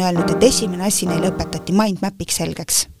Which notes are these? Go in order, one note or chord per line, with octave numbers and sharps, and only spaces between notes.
F2 D#3 G3
F2 D#3 G3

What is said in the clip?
öelnud, et esimene asi neile õpetati mind mapping selgeks.